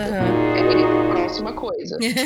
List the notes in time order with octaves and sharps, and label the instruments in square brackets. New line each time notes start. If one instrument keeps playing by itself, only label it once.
[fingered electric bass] A#2 [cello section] D#4 F#4 G#4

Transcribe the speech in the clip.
Uhum. É isso, próxima coisa.